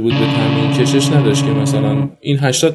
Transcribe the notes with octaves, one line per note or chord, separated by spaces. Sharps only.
C#3 D4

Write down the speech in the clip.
بود به تمرین کشش نداشت که مثلا این 80